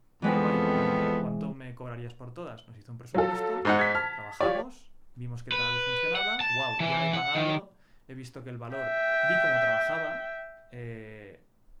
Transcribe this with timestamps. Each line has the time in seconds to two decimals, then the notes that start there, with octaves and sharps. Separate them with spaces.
0.22 F2 E3 G#3 B3 C4
3.14 F#3 F4 A4
3.65 G#2 D#4 F#5
3.79 G#6 B6
3.95 A5 F6
4.41 F4 G4 C#5 D5
5.52 B4
6.16 F#5
6.41 A5
6.80 E3
7.13 F#5
7.35 D#3
8.76 E5 G5